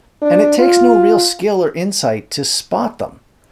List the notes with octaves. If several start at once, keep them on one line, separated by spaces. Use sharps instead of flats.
D4
F4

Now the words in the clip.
And it takes no real skill or insight to spot them.